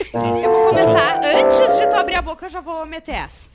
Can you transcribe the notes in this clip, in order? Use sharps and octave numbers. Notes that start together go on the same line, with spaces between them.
A#2
F4 F#4 A4
D3 E3 F3 A3 E4
F#5 G5
G3 B3 C4 D4 E4
C#2 C#5 F5